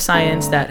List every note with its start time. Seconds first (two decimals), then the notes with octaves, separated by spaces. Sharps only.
0.14 G2 D3 A3 C4 A#5